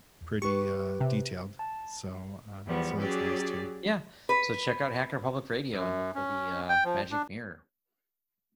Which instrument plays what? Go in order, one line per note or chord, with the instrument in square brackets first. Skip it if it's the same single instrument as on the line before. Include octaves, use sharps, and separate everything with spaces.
[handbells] G4 B4 [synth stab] C#6
[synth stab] C3
[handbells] A5
[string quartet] E2 E3 F3 G3 B3
F#3 C#4 G4 G#4 D5
[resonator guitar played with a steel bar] B4
[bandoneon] F#2
C#4
G5
F3
D4